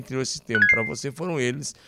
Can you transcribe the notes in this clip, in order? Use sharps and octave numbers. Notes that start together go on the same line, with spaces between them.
F#6
G#6
C7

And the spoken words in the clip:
criou esse termo para você foram eles.